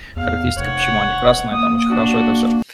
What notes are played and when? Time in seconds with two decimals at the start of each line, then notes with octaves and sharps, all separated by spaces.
0.16 E2 F5
0.58 F1 C#5 F#5
1.52 A#3 D#6
1.87 D4 F#4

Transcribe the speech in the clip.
характеристика, почему они красные, там очень хорошо это все